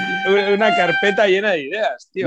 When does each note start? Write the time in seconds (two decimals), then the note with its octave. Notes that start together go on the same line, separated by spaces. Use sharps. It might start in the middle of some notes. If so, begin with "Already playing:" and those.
Already playing: G5
0.35 G#5
0.60 F5
0.86 G5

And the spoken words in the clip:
una carpeta llena de ideas, tío.